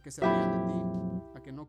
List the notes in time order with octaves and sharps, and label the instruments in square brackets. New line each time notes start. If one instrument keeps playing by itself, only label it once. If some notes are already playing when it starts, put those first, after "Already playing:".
[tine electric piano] F2 A#2 F3 [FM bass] F#3 [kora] E4 G4 E5